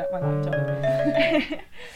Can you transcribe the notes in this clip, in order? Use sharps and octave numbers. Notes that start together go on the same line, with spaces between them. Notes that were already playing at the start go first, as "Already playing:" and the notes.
Already playing: C#5
D3
C#3 D5
D5
E5
D5
E5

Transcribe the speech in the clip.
up my I laptop. it.